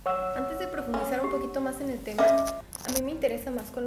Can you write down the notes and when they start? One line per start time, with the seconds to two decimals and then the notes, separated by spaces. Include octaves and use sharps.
0.06 C#5 F#5 E6
0.94 C#4
1.24 G4
2.18 C#4 D#5 E5 D6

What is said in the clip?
Antes de profundizar un poquito más en el tema, a mí me interesa más con